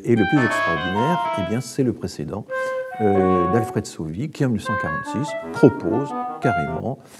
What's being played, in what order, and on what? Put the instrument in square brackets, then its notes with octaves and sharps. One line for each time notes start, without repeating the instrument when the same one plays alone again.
[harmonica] G5
A3 D4 D#4
E4 C#5 D#5
C5 F#5
F5 A#5 C6
E4
[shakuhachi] C5
F#5
[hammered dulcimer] F#4 C#5
[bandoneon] C5
C#5
D4
E5
E2
A#4
F#2
D4
B3
D#3
F5
C3